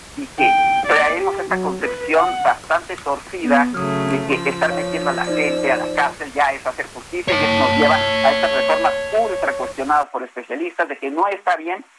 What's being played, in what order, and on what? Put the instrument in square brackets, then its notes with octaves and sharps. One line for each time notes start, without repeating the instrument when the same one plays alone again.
[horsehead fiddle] G5
D5
G4
F#3
B4
F#5
[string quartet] B3
[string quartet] C#3 F#3 A3 [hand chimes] D#6 F6
[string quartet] F3 E6 [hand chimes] C6
[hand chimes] C#5 F5
D#4 C5 D5
[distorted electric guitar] C#5 A5